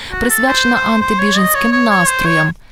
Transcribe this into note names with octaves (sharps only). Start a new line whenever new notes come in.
F#4
A4
C5
C5
C5
C#5
D#5
C#5
C#5
C#5
C5
C#5